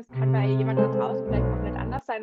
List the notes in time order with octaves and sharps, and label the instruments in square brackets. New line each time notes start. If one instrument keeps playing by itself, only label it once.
[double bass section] C3
[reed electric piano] G#3 A4 C5
[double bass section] B1